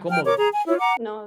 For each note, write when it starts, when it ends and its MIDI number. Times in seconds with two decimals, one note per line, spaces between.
0.10 0.20 79
0.10 0.20 89
0.25 0.33 70
0.25 0.33 73
0.25 0.33 86
0.38 0.48 68
0.38 0.48 82
0.52 0.64 80
0.66 0.78 64
0.66 0.78 65
0.66 0.78 73
0.79 0.93 78
0.79 0.93 82
0.79 0.93 86